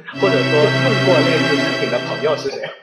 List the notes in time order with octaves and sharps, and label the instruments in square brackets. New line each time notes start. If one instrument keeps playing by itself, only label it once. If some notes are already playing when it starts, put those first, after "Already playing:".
[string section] C3 E3 C#4 E5 G6